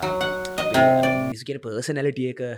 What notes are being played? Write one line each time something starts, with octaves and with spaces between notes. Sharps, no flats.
F#3
F#5
D#5
C3
D5